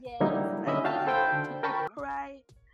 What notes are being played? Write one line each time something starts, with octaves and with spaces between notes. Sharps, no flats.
D3 F#3 G3 A#3 D#4 E4
D3 C#4 D#5 E5 B5 D#6
D#4 F#4 F5 G5 A5
A4 C5 G5 B5 G6
D3
A#4 G5 A5 B5 C#6